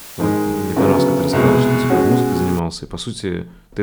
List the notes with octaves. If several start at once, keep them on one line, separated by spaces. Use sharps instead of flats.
G#2 D#3 G#3
D2 C#3 F#3 B3
C2 B2 G#3
B2 G#3 C#4 F#4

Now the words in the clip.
Вот мне понравилось, когда ты сказал, что типа вот музыкой занимался, и по сути ты